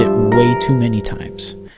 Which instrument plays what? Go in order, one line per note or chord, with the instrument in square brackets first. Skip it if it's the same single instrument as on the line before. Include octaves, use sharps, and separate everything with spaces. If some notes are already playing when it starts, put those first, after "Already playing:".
Already playing: [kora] G2 F3 E5
A#4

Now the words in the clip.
it way too many times.